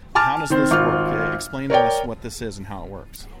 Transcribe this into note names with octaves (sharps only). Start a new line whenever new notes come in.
G#5 A5 D6 F6 A6
D#3 C4 C5
G#1 F4 F6
A#4 C#5 D5 G5